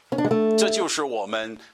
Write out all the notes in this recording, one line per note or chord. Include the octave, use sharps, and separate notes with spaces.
C#4
D4
G#3
A3